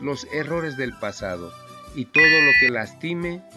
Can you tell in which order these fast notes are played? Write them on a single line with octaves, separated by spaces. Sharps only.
D#7 B6 F7 A6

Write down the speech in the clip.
los errores del pasado y todo lo que lastime